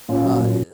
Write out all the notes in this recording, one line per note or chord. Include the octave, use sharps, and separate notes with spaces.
A#2 C#4 F4
F#3
A#2